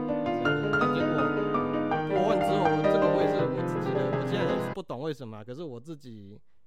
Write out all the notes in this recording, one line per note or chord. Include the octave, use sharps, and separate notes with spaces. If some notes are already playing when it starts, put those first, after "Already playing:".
Already playing: D#3 B3 F4
D4
F4
D3 F6
G#3
F6
B3 D#6
D#4
D3 D#6
G#3
B3 D6
D#4
D#3 G5
G3
F5
D4
F5
D#3
D#3 G5
G3 D#5
D4 C5
D#3 G#4
C3 B4
F3
G#3 G#4
G4
D4 G#4
C3 G#4
F3
B4
G#3 G#4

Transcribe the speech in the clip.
一直要点啊，结果破万之后，我这个我也是我自己的，我现在也是不懂为什么，可是我自己。